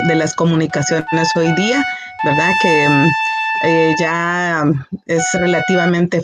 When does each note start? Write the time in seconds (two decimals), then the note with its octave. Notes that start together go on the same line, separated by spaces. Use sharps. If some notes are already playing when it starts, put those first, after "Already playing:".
Already playing: F#5
0.71 F#5
1.08 A5
1.46 F#5
2.20 A5
5.19 F#5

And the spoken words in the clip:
de las comunicaciones hoy día, ¿verdad? Que mm, eh, ya es relativamente